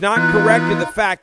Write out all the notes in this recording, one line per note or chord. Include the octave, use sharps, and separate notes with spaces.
E3 B3 D#4 F4 F#6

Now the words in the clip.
not corrected the fact